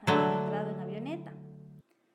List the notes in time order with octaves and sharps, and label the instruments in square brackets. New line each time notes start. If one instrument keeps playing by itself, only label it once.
[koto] D3 F#3 A3